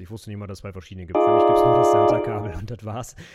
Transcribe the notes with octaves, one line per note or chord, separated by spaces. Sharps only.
D#4 F4 G#4 D5